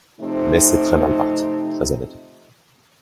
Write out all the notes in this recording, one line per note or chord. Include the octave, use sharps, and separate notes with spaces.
C3 F3 A3 C4 D#4